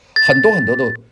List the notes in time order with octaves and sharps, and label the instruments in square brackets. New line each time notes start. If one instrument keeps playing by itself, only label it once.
[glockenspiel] A6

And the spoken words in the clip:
很多很多的